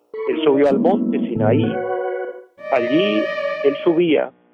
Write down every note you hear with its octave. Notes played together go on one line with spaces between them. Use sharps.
A4 B5 C#6
D#4 E4 A#4
D4 D5
F#3 G#3 A#3 B3 C#4 E4
A2 D3 E3 A3 B3 A4
F#4 B4 C#5 F#5
D5 D#5